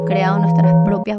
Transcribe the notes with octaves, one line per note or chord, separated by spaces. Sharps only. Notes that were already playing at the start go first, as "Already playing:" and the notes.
Already playing: E3 G#4 C#5 A#5
F5
A#5
C#5
G#3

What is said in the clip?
creado nuestras propias